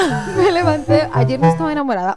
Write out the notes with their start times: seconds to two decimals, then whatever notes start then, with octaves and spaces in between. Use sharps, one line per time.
0.10 D3
0.35 A2
0.62 G#2
0.88 A2
1.15 C3
1.42 E3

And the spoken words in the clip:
me levanté. Ayer no estaba enamorada.